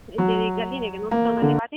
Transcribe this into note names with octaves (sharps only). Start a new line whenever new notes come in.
F#3
A#3
D3